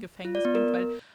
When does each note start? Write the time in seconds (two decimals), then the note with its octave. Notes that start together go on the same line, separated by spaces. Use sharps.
0.25 F4
0.35 D5
0.45 B3
0.55 A#4